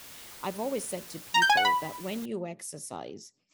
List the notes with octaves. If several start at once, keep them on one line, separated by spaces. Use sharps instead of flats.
A#5
G6
G#5
F#5
B5